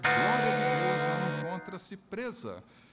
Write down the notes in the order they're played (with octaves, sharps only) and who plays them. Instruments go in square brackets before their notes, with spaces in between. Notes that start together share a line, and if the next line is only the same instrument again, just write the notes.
[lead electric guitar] D2 [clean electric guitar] D#4 F4 F#4 [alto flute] B4 [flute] F#5